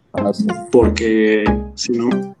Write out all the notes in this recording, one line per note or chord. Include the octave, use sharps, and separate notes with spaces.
G2 F3 G#3 C4 D#4 C5
F4 F5
D#2 D3 G#3
C2 A#2 G#3 D4 G#4 G#5
C3 G3 G4 G5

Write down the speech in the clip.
Ah, Porque si no,